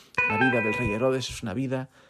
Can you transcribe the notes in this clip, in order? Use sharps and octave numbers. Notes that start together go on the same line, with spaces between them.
B4
A4
G5
B4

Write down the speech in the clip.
La vida del rey Herodes es una vida